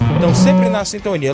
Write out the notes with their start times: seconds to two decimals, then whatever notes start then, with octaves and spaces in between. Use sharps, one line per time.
0.01 A#2
0.10 D3
0.19 F3
0.28 B2
0.37 F#3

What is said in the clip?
Estão sempre na sintonia.